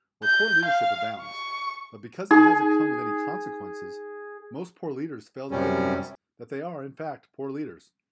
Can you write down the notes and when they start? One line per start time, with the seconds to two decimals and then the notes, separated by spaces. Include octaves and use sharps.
0.24 G6
0.65 F5
1.22 C#6
2.31 D#4 G#4
5.51 F#2 C3 G3 C#4